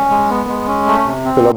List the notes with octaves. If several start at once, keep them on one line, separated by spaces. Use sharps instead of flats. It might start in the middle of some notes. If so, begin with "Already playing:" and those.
Already playing: C#4
G#3
B3
G#3
C#4
A3
C3
C4